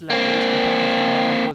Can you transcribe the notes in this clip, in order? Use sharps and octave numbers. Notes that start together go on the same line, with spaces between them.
A#3 C4